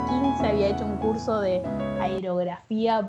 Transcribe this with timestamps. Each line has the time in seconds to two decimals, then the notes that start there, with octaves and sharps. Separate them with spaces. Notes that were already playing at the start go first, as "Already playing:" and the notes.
Already playing: E2 B2 A3 C#4 F#5 B5
0.09 G#5
0.24 G#5
0.39 E2 C#3 E3 A3 C#4 E5
0.70 F#5
1.02 A2 E3 B3 G#5
1.64 C#2 C#3 G#3 B3 E5
1.80 C#5
1.96 C#5